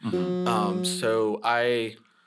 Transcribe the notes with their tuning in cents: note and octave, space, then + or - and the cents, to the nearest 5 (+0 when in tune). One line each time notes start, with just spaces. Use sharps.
F#3 -40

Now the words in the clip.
Mm-hmm. Um, so I,